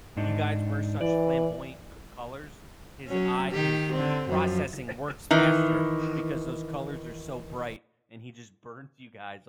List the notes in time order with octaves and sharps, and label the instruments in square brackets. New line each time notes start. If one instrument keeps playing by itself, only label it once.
[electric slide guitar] G#2 D4 D#4
[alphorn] E3 [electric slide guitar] D5
[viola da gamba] F#3 C#4
D#3 G4
D3 C4
F#2 F3
[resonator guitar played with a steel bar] D#3 E3